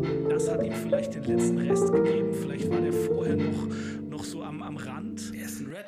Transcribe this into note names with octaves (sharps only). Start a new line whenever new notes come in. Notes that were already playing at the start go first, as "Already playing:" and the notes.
Already playing: C#2 C#3 E3 G4
A4
A4
A#4
E5
A#2 A3 C#5
C#5
A#2 F3 A#3
G4
G4
A2 E3 G3 A#4
G2 E3 A#3 A4
F4
A4
A#4
G2 D3 A3